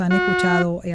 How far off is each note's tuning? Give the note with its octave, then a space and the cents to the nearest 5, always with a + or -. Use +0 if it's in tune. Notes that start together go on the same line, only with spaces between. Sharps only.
F#4 -35